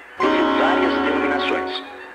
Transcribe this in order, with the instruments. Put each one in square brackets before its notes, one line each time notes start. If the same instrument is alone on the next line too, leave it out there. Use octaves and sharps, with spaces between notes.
[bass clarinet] E2 [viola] C#4 [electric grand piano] D#4 C6 [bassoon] F#4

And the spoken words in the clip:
teve várias denominações